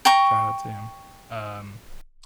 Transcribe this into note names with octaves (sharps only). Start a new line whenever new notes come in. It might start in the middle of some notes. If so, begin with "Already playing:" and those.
G5 A#5 C#6